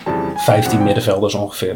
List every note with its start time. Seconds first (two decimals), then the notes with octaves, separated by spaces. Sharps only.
0.06 F2 C#3 E3 G3 A5
0.36 G#5
0.50 G5
0.65 F2 C3 E3 G3 F#5
0.80 G5